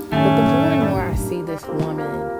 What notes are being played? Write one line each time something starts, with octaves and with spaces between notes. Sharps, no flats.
F#2 A2 D#3 A3 C#4 G#5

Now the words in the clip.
but the more and more I see this woman